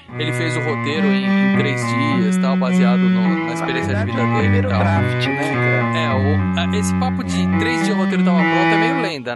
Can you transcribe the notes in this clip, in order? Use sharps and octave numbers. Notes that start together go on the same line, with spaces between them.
B2
A#2
G3
G3
B2
A#2
F#3
F#3
E3
G2
A#2
G2
G2
B2
C#3
B2
A#2
G2
F#2
F#2
E3
G3
F#3
E3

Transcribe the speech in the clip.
ele fez o roteiro em, em três dias, tal, baseado no- na experiência Na de verdade, vida o dele e primeiro tal. draft, né, cara? É, o, a- esse papo de três dias o roteiro tava pronto é meio lenda,